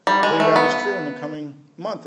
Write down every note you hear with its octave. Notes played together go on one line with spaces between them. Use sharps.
G3
G#3
A3
B3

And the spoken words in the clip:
played out as true in the coming month.